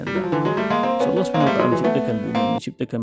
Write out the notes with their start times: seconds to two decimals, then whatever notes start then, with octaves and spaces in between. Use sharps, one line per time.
0.07 G3
0.15 F#3
0.24 F3
0.32 D3 E3
0.45 F#3 G#3
0.57 G3 A3
0.70 G#3 A#3
0.83 A#3 C4
1.00 B3 C#4
1.16 B3 C#4
1.34 A#3 C4
1.40 G#3
1.46 G3 A3
1.59 F#3 G#3
1.71 E3 F#3
1.84 A3 B3
2.35 A#3 C4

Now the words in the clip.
and that. So Allah SWT menciptakan bumi, menciptakan